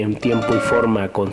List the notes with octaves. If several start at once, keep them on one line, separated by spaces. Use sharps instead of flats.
D5
F5
D4
C#4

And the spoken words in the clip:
en tiempo y forma con